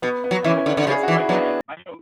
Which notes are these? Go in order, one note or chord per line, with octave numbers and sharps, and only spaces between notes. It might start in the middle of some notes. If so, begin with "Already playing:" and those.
B2 B3
B3
F#3
E3 C#4 E4
D3
D3
C#3
G#4
E3 F#4
E4
F#3 B3 D4